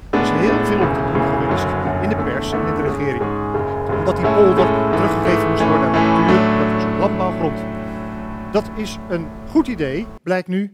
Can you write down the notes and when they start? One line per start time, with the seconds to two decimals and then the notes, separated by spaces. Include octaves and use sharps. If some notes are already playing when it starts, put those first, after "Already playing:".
0.13 A2 G#3 B3 D4
0.47 A2 G#3 B3 D4
0.81 E1 D2 C#3 E3
1.15 E1 D2 C#3 E3
1.49 F#1 F#2 D3 F#3
1.84 F#1 F#2 D3 F#3
2.18 E2 D3 A3 E4
2.52 E2 D3 A3 E4
2.86 G#2 G#3 C#4 G#4
3.20 G#2 G#3 C#4 G#4
3.54 F#1 F#2 C#3 G#3
3.89 F#1 F#2 C#3 G#3
4.23 A2 G#3 C#4 E4 A4
4.57 A2 G#3 C#4 E4 A4
4.91 G#2 E3 A3
5.25 G#2 E3 A3
5.60 A2 E3 A3 C#4
5.94 A2 E3 A3 C#4
6.28 A2 F#3 A3 D4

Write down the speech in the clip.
Dat is heel veel om te doen geweest in de pers en in de regering. Omdat die polder teruggegeven moest worden aan de natuur. En dat was ook landbouwgrond. Dat is een goed idee, blijkt nu.